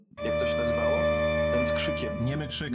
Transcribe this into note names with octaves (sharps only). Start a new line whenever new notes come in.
D#2 D5